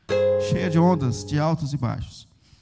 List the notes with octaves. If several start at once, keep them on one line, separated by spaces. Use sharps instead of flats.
G2 G#4 C5